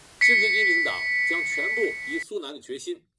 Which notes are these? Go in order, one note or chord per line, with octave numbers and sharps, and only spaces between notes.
B6 C#7